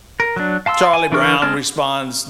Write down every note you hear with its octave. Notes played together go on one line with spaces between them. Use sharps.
A#4
F#3 D4
F5 A5 C6 E6
G#5
E3 D4 A#4 C#6 F6
G#3 C4 G#4 A5 F6